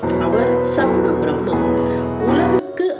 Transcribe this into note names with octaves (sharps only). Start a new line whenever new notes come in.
E2 B2 F#3 B3 C5
C5
B4
E2 B2 F#3 B3 A4
E2 B2 F#3 B3 G#4
F#4
E2 B2 F#3 B3 G4